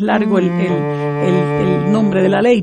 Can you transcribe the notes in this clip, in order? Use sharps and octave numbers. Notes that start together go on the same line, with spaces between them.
A3
F3
D3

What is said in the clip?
largo el- el- el nombre de la ley,